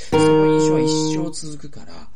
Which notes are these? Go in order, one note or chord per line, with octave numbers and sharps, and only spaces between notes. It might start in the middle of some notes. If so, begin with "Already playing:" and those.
D#3 A#4